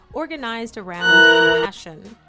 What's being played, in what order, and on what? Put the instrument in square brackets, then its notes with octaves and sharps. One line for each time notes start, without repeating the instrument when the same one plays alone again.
[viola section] E3 A#4 A#5 [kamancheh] F#6